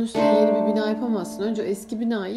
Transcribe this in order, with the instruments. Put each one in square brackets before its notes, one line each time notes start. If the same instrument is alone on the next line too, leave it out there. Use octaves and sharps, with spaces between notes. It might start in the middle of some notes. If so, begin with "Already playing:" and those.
[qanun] A3 D4 D#4 C5